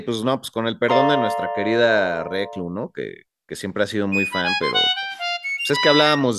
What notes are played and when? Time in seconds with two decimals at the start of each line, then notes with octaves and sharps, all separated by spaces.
0.89 A4 D5 F5 A#5 C6
4.12 D#7
4.31 B5
4.43 G#5
4.62 C6
4.74 F#5
4.96 G5
5.19 F5
5.44 C#7
5.59 F7
5.73 B5
6.05 A#6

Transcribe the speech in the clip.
pues no, pues con el perdón de nuestra querida Reclu, ¿no? Que, que siempre ha sido muy fan, pero pues es que hablábamos